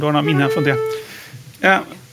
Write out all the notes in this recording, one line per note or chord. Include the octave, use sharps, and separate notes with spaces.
G#4
F#4
A4